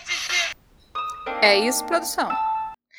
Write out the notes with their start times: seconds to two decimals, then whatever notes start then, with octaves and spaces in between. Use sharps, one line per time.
0.95 D#6 E6
1.26 A#3 C4 D4 D#4
2.30 A5 E6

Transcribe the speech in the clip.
te ensinar. É isso, produção.